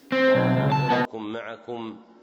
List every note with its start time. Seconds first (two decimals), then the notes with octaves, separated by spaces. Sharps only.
0.12 C4
0.35 B1
0.57 C#2
0.72 A5
0.90 B3 D#5